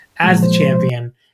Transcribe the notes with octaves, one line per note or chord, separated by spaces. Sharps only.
A#2 F3 G#3
C5
C5